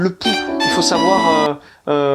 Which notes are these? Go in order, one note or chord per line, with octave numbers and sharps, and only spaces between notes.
D4 F#4 G5
C#4 E4
A5
B3 D4
A3 C#4 B5
A3 C#4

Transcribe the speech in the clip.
le pouls. Il faut savoir